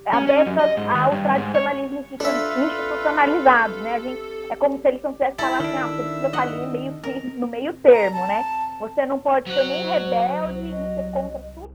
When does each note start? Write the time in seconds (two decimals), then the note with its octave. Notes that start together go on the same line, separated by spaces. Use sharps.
0.13 C#4
0.27 C#4
0.46 F#2
0.59 D#5
0.77 G#2
0.95 D#2
1.12 G2
1.36 G#2
1.55 C#5
2.20 D4 F4 A4 B4 E5
5.39 E4 A4 B5
5.60 D#3 D4 E5
6.33 D#5 F#5
7.04 A#4
7.92 A#5
8.13 A5
9.47 F#3 C5 F#5
10.72 D#5